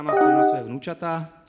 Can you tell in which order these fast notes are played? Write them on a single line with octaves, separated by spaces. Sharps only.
D#5 G4 F#5 D#4